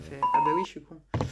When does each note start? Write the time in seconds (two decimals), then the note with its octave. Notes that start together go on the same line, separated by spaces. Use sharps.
0.23 B5
0.34 A#5
0.46 B5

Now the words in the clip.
fait Ah bah oui, je suis con.